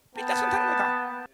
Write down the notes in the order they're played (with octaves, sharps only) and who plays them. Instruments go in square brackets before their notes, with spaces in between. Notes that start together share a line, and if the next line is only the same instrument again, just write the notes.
[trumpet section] A#3 G5 A5 [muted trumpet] B3